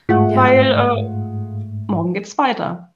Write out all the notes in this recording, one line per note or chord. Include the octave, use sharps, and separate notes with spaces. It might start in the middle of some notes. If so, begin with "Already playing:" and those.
G#2 A3 F4 G#4 F#5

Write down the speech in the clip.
ja. weil äh, morgen geht es weiter.